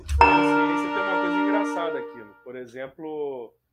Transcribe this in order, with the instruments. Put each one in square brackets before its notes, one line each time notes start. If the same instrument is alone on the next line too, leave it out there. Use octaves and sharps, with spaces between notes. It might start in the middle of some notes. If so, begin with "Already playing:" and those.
[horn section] D4 A#4 [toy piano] A#5